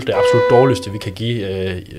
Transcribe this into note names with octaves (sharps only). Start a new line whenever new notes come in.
B4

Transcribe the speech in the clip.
Det absolut dårligste, vi kan give, øh,